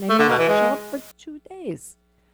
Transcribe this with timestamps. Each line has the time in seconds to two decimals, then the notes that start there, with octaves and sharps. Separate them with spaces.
0.10 A3
0.19 D3
0.29 B2
0.39 E3
0.49 G#3